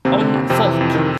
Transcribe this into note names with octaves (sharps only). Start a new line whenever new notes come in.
D#2 C3 C4
D3
D#2
F2 C3 C4
E3
F2
D#3